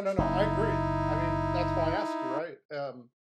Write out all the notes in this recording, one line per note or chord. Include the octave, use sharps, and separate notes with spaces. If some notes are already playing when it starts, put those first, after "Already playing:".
F#1 D#4 E4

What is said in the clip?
no, no. I agree. I mean, that's why I asked you, right? Um,